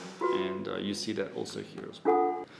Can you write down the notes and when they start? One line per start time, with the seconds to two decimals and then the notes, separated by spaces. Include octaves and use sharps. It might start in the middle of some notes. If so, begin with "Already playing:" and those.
0.21 F4 F#4 B4
2.05 D4 F4 A4 F#5 G#5 D#6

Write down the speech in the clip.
And uh, you see that also here as well.